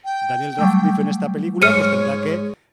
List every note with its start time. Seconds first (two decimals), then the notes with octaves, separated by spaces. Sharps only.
0.05 G5
0.59 F#3 G3 A3
1.62 G#2 C#5 F6 C#7 D#7